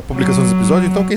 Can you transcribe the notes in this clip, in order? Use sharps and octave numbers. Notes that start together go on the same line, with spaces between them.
F#3